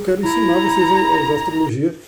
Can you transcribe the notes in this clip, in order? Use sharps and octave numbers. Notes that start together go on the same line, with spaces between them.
E4 A#5